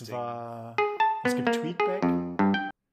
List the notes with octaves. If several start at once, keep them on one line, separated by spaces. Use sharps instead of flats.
G#4
A5
B3
A#3
G#4
F2
G2
G5